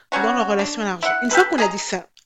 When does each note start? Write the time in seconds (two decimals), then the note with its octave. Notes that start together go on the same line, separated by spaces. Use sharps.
0.12 F#3 G3 C#4 F#4
0.59 D4
1.02 E4 F#5
1.31 G4 A4 B4
1.58 G#4 D#5 A#5